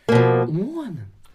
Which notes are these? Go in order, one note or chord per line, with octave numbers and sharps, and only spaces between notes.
B2 F3 A#3